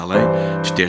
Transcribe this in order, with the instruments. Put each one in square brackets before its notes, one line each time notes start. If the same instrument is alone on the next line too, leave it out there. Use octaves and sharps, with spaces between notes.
[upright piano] G2 E3 C5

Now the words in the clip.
além de ter